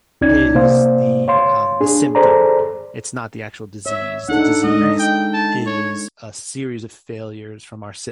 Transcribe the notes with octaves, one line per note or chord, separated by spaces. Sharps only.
C2 C#4 D#4 D5 G#6
C3 A#3 C5 D5 F5
C#5 F5 C6
D4 G#4
G#4 A4 C5 D5 A#5
C#5 E5
D4 D#4 A4 F#5
G#3 D#4 D#5
G5
A5
C#5